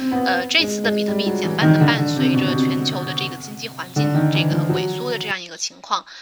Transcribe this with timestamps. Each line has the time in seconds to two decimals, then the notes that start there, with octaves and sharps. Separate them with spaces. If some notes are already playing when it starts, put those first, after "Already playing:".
Already playing: C4
0.11 B3
0.60 G#3
0.84 G#3
1.08 G3
1.26 F#3
1.43 E3
1.62 D#3
1.80 D3
1.98 D3
2.16 C3
2.34 B2
2.47 B2
2.52 C3
3.96 D3
4.15 D#3
4.33 E3
4.51 F3
4.69 F#3